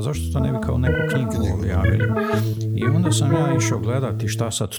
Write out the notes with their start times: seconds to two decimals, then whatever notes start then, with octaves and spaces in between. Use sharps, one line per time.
0.15 E2
0.38 A3
0.63 E2
0.86 D#3 B4
1.11 A3
1.36 E2
1.60 E2
1.84 A2 C#5
2.00 B4
2.09 A3
2.16 G#4
2.33 A2
2.57 A2
2.81 A2 F#4
3.05 A2 D#4
3.29 E3 E4
3.54 A2
3.79 A2
4.03 A2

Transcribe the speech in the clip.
zašto to ne bi kao neku knjigu, objavili? I onda sam ja išao gledati šta sad